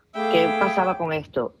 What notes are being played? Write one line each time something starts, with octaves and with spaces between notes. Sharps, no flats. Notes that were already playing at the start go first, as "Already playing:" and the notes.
A3 G#4 E5 F5 G5 B5 D6